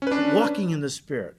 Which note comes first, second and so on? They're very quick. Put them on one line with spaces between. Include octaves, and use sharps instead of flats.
C#4 B4 D4